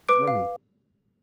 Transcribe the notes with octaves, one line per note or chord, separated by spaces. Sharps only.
B4 D6 D7
F5